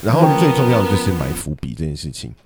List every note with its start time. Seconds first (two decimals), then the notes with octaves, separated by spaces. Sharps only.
0.21 F3 B3 C#4 A#4 C5 G5